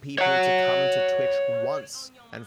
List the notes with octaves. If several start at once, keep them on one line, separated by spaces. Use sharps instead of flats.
C#5 F#5